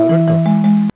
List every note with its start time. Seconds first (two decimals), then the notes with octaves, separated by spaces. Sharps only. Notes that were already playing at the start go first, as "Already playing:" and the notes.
Already playing: E4
0.09 E3
0.27 E3
0.46 G#3
0.64 G#3